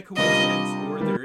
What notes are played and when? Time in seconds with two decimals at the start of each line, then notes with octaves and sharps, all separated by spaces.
0.17 C3 G3 D4 F4 A#4 D#5
1.00 D#3 G3